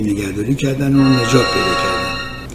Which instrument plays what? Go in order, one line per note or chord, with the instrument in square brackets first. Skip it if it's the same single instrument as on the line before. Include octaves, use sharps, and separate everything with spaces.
[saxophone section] A#3 C4 C#5 [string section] E6 F6 A#6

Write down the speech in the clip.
نگهداری کردن و نجات پیدا کردن.